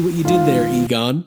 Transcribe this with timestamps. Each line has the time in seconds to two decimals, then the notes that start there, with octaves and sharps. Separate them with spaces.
0.24 G#2 F4
0.48 D#3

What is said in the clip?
what you did there, Egon.